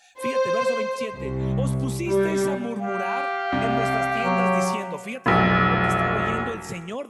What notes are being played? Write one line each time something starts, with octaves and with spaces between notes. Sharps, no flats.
C5
C2
G3
G4 F5
C2 C3
F#3
F1 B1